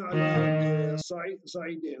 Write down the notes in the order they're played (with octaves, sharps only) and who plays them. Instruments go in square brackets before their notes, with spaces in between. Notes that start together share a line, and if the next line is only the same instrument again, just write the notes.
[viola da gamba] D#3